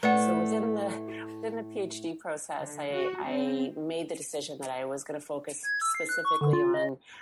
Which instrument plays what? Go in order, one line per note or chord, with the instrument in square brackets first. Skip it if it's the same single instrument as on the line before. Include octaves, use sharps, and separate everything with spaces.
[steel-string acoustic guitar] A2 A3 [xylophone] B4 D5 F#5
[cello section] D3
F#4
C4
[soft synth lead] G#6
E6
C7
F#6
C#6
D3
F4
D#5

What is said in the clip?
So within the within the PhD process, I, I made the decision that I was going to focus specifically on